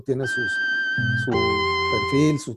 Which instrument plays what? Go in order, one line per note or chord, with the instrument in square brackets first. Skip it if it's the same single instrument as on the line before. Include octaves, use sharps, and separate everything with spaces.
[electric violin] G6
[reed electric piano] G#2 B2
[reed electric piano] F2 G4 [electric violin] C6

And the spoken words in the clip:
tiene sus, su perfil, sus